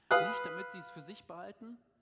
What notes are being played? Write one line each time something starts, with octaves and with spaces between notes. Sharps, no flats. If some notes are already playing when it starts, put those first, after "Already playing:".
B4 F5 B5 D#6 F#6